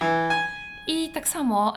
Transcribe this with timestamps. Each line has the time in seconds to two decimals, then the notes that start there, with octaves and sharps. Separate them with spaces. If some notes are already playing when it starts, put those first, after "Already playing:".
0.01 E3
0.30 G#5